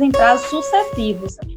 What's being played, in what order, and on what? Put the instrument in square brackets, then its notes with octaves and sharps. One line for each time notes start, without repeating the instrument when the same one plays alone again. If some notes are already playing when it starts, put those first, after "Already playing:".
[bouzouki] C#5